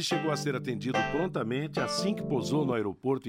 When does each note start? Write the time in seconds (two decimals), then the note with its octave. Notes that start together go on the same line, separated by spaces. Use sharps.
0.11 D3 G3 C4 G4 C5
0.94 A3 C4 G4 C5
1.77 F3 A3 D4 A4 D5
1.98 F3 A3
2.19 D3 G3
2.39 F3
2.54 F4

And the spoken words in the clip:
chegou a ser atendido prontamente assim que pousou no Aeroporto